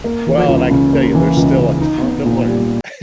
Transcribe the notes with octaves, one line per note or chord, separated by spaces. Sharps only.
A#3
E3
C#2
C#3
A#3
E3
C#2
C#3
D#4
B3
A#2
G3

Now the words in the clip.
Well, but, and I can tell you, there's still a ton to learn.